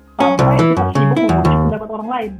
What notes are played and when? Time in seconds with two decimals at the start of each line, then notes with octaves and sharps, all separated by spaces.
0.20 C#4
0.39 C2
0.59 E3
0.77 F#2
0.95 C#3
1.17 E4
1.29 E2
1.45 D#2